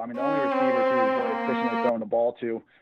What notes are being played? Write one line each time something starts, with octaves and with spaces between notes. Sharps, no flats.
C#4
C4
A#3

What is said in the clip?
I mean, the only receivers he was really efficiently throwing the ball to